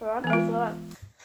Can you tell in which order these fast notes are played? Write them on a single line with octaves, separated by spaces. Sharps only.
E3 B3 G#3 F4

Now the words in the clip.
hören. Also